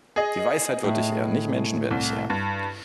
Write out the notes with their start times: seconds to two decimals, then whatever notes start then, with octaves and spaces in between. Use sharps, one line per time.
0.16 G#4 D#5
0.84 A2
1.91 C2
2.30 G2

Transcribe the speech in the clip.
Die Weisheit wird dich ehren, nicht Menschen werden dich ehren.